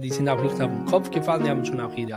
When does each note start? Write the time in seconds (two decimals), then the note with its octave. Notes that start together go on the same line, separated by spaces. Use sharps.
0.10 C#3 G#4
0.28 A#4
0.37 F#3 C4
0.45 G#4
0.62 C#3 F#4
0.87 F#3 C4
1.14 D#3 F#4
1.31 F4
1.40 A#3 D#4 F#4
1.48 F4